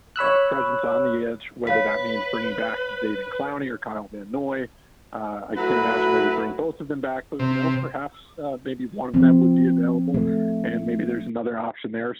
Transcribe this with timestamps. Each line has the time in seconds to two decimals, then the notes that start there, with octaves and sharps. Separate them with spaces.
0.16 C#5 B5 E6 F#6
1.67 B4 C#5 F5 B6
5.57 F#3 A3 E4 F#4 B4
7.39 C3
9.14 F3 C4
10.14 A3